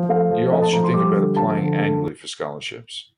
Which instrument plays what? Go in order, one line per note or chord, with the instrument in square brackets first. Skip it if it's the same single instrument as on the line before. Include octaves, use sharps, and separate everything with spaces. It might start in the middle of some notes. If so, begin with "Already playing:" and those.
Already playing: [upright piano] F3
A3 F5
F3
A3 D#5
A5
F3 A#5
C6
G3 D6
D3
F3 A5
D3
A3